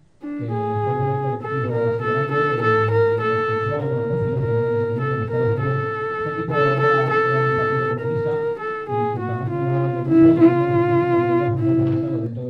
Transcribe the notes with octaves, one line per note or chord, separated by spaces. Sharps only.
D4
G#4
A4
A#4
A4
A4
A4
A#4
A4
A#4
A#4
A4
A#4
A4
A4
A4
A4
A#4
A4
G#4
F#4
F4
E4
F4
E4